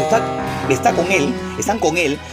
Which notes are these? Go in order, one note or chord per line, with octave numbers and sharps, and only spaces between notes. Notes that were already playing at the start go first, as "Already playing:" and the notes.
Already playing: D#3
C3
C2
C3
F#3
F#3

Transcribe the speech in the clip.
está, está con él, están con él,